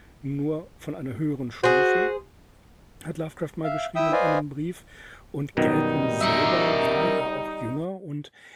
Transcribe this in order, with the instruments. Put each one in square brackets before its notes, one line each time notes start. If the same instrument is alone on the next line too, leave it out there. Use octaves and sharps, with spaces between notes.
[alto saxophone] F#4 [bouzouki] G#4 C5
[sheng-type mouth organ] E5 F5
E4 E5 G5 D#6 E6
B4 C5 D5 D#5 F5 G#5
[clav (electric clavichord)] F#2 B2 D#3 [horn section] G3 D#4
[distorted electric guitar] A#4 E5